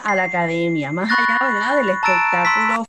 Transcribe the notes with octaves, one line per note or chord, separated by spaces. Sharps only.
C7
B5 C#6 F#6 A6 A#6
A5 A#5 E6 A6 D7 E7
C6 E6 B6